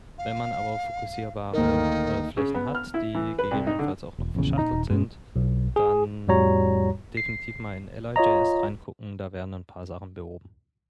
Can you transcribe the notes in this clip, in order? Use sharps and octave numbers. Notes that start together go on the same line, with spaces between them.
F5
D2 D#3 A#3 D#4 A#4
C#3
B3
F6
E4
E3
B4
C2
D#4
D3
E1
A#1 E2 C#3
A#2 D#4 A#5
D#1
G2 G#3 A#3 C#4
B1
G#4
F2 A2 G3 F#4 C#5 A#5
C7
F4 C#5 D#5 A#5